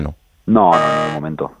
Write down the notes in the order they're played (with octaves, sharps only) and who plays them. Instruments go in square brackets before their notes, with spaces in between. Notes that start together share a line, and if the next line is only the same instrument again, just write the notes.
[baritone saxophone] A#2 [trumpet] D#5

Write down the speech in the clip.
no. No, no, en ningún momento.